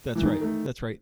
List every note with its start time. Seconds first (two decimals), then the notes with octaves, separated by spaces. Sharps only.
0.15 E3
0.23 D#3
0.41 A3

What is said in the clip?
That's right. That's right.